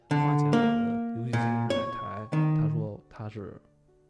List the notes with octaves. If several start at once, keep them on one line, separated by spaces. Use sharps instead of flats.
D3
A#3
A#2
C#5
D#3